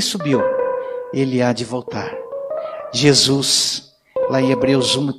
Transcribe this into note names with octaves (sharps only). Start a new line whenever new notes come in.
D5
B4
C5
B4
A#4
B4
C5
C#5
D#5
E5
D#5
D5
C5
B4
B4
C5
B4